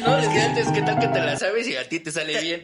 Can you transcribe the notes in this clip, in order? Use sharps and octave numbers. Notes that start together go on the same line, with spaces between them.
F#5
D#3 G5
A5
C3 G#5
D#3 G5
F#5
C3 F5
E5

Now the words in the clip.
¿no? Desde antes, ¿qué tal que te la sabes y a ti te sale bien?